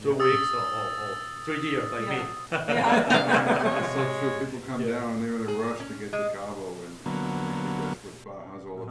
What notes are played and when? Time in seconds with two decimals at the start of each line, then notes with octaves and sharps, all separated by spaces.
0.20 D#6 E6 A6
3.10 C3 D4 F5 A#5
3.66 G#3 C#5
5.48 G#4
5.80 C#4
6.13 G#3
7.06 D3 F#3 A#3 B3